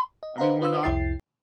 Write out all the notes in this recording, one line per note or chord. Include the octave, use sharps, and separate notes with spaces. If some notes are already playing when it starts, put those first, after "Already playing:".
D#5
B4 C5 D#5 F5 F#5 A#5
F4 B4 C5 F5 D#6 E6
C2 F2 E4 G5 A6 C7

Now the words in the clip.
i mean we're not